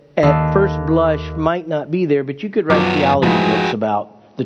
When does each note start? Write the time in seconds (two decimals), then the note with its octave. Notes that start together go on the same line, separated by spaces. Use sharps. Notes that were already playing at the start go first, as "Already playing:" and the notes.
0.23 D#2 D#3 A4 F5 A5 C7
2.70 F#2 F3 F#3 B3 D6
3.22 F2 G#2 E3 F#4 G#4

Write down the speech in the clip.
at first blush might not be there, but you could write theology books about the